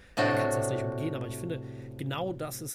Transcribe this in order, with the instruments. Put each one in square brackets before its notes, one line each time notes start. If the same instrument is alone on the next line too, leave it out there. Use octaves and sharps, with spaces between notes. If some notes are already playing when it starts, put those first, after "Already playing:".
[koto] A2 C3 D4 F#4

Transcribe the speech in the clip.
dann kannst du das nicht umgehen. Aber ich finde, genau das ist